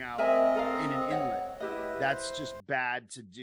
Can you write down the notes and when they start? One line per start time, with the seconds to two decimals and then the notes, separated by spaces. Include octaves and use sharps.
0.18 C4 A#4 D#5 E5 G#5
0.55 A4 A#4 F5
1.10 C#5 F#5
1.60 E4 G4 B4 D#5
2.07 C5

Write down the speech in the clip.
out in an inlet. That's just bad to do.